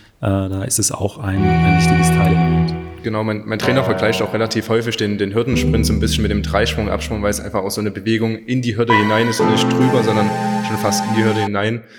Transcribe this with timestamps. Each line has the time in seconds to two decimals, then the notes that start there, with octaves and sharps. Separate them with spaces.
1.36 E2 F#4 D7
3.63 F#2
5.52 D2 D#3 G3 B3
8.90 B5 C#6 F#6 G6 A#6
9.39 B2 F3 A3 C4 A4
9.80 G#3 G5 A5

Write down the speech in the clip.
Äh, da ist es auch ein, ein wichtiges Teilelement. Genau, mein, mein Trainer vergleicht auch relativ häufig den, den Hürdensprint so ein bisschen mit dem Dreisprung, Absprung, weil es einfach auch so eine Bewegung in die Hürde hinein ist und nicht drüber, sondern schon fast in die Hürde hinein.